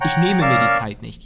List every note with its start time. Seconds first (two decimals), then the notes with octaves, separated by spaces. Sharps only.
0.01 C#5 F#5 G5 A#5
0.41 C#4 A#4 D5 F5 C#6 E6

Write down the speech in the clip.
Ich nehme mir die Zeit nicht.